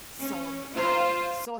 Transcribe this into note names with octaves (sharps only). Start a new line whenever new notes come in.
C#4
F4 C5